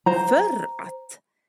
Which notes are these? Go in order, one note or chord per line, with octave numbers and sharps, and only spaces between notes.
C5 A#5